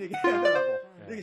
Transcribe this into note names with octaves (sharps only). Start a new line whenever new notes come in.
F#5
F4
F4
D5
C5